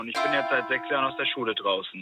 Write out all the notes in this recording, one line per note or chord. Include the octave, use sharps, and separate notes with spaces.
E4 F4 G5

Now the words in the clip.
Und ich bin jetzt seit sechs Jahren aus der Schule draußen.